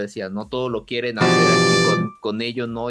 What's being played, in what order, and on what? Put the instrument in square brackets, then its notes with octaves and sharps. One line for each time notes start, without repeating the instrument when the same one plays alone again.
[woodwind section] G2 [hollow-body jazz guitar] B2 E3 F3 [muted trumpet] D5 [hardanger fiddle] D6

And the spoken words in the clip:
decías, no todo lo quieren hacer aquí con, con ellos, ¿no?